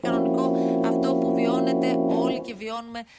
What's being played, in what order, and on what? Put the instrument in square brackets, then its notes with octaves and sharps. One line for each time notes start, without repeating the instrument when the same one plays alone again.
[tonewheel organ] F3 A#3 C4 C#4 E4 F#4